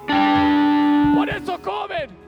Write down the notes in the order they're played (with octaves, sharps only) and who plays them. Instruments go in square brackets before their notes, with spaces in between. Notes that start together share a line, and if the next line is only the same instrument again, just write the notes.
[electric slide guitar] D4 G5